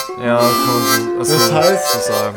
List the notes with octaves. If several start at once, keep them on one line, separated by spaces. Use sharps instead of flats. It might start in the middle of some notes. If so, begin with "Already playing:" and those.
F#4
A#3
F4
C#4
F4
F4
F4
F4
C5
F#5
D5
B4
D5